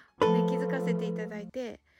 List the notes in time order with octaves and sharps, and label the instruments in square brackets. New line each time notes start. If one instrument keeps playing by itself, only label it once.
[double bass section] F3 A3 [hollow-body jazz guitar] A4 B4